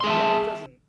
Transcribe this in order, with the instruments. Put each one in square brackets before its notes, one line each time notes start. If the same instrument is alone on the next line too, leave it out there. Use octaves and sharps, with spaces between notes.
[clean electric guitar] C6
G#4
E5
A5